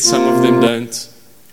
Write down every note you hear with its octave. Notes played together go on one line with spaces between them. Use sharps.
C3 A#3 F4